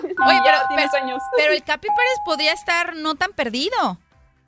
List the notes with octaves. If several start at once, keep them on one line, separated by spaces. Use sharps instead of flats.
G5 C6 F#6
G#5